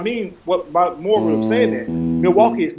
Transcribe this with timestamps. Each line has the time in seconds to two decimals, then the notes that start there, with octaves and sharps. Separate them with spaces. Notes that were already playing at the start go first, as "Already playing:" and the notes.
1.16 A2
1.88 E2
2.38 A#2